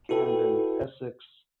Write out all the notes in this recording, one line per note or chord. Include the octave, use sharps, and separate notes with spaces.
E4 F#4 A4 B4 G5